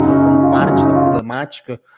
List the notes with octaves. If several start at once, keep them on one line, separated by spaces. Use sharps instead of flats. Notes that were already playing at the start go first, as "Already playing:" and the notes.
Already playing: F#2 C#3 F#3 D#4
C#4
D#4
F4
F#2 C#3 F#3 C#4
D#4
F4